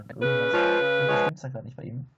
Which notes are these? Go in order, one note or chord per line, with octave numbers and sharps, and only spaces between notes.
C#3 B4
F3 G#3 C#4 F4
C#3
F3 G#3 C#4 F4